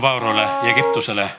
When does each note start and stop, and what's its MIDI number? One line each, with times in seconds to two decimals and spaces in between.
0.21 0.97 61
0.78 1.00 70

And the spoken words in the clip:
Vaarole ja Egiptusele,